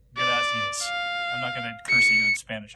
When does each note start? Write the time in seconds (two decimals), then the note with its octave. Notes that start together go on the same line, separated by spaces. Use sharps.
0.17 D5
0.83 F5
1.89 C#7